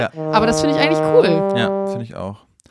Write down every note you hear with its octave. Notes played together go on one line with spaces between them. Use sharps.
D#3
G3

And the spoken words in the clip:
Ja. Aber das finde ich eigentlich cool. Ja, finde ich auch.